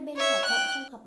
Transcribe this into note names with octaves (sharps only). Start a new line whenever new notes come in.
C#5 E5
G5 F#6